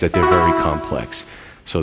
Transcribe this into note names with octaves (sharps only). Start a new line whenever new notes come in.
E4
F#4
E4